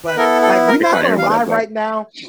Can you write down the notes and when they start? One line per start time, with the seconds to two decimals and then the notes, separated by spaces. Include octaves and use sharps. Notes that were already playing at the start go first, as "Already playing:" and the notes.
0.07 B4
0.16 B3 E4 A4 A#4
0.42 A4
0.67 A#4
0.83 C5
0.93 B4
1.18 F5